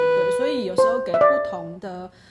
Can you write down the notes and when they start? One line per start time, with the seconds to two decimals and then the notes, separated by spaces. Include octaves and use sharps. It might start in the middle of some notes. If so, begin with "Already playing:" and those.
Already playing: B4
0.78 C5
1.14 E5
1.21 D5